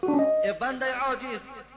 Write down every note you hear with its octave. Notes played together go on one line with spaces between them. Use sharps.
F#4
D4
C#4
D#5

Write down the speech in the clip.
ای بنده عاجز